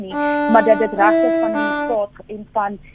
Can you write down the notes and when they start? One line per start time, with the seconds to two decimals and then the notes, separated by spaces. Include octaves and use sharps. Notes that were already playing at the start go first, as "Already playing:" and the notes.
0.13 D4
0.99 E4
1.54 D4